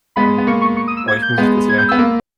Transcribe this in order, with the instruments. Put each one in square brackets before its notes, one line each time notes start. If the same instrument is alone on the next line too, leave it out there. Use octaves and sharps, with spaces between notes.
[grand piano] G#3 B3 [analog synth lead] B5
[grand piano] B3
[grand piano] A#3 [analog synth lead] C#6
[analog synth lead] C#6
C#6
D#6
E6
G#6
G6
[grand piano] G#3 B3
[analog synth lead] G#6
G6
[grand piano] B3 [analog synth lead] E6
[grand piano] A#3